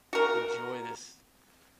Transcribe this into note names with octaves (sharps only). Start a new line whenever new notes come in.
F#4 A#4